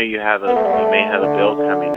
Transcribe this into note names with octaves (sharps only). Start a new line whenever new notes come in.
B3
A3
G3
A3
D3
D3